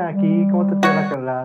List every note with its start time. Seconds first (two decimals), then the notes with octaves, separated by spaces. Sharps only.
0.12 G3
0.83 F#4 C#5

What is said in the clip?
aquí, ¿cómo te ha la, la,